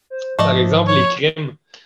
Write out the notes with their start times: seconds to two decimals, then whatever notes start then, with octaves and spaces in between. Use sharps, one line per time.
0.10 C5
0.39 G#2 F3 A3 D5 D#5
0.87 C#5